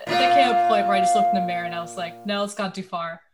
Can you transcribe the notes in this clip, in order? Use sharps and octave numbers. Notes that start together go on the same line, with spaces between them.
A#2 A#3 F4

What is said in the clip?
there came a point where I just looked in the mirror and I was like, no, it's gone too far.